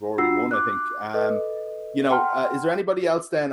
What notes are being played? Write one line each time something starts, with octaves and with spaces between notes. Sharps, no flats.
D4 F4 F#4 F#5 E6 C7
D6 F#6
A4 B4 D#5
F#5 G5 A5 A#5 C6 F6